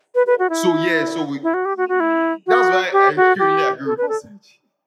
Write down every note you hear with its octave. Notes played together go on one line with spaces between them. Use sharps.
B4
B4
F#4
E4
E4
F#4
G4
F#4
F#4
E4
F#4
G4
F#4
G4
A4
B4
A4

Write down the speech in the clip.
so yeah, so we. That's why I really agree with Pastor.